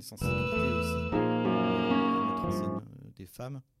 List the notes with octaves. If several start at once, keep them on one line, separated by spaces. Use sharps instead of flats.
F1 G2 A#2 B4 E6
E2 A3
A#2 F3 A#3 D#4 G#4 F5
F#2
C#4
G2 F3